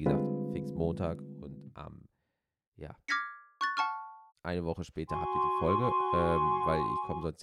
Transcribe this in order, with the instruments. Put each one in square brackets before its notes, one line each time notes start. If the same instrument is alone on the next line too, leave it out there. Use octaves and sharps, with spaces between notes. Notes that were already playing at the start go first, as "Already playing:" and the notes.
[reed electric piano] D3 G3 G#3 C4 F4 B4
[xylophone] D6 F6 G#6 A#6 B6 C#7
C#6 F#6 A6
F#5 A5 C#6 F6
[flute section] F#4 G#5 C6 C#6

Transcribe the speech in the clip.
gesagt, Pfingstmontag und am, ähm, ja, eine Woche später habt ihr die Folge, ähm, weil ich komme sonst